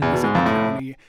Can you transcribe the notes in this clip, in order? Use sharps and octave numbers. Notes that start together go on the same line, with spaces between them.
E2
B2
G#2
F2
A2